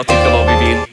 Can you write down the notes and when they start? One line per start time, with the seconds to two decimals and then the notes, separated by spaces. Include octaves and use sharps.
0.09 D#2 F4 C5 D5 G5
0.48 C#4 G#4 D5 A5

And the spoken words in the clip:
och tycka vad vi vill